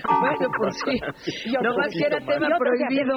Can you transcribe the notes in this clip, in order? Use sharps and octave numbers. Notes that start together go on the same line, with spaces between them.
C#4 F#4 A4 A5 A#5 D6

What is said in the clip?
Bueno, pues sí. Yo no más que era tema prohibido.